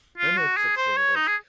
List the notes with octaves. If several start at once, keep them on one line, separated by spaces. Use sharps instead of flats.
F4
F#4
G#4
C5
C#5
D#4
G#4